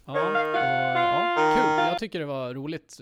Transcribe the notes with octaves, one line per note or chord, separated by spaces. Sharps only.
D#3 C#5
F5
F4 F#5
F4
D#3
F4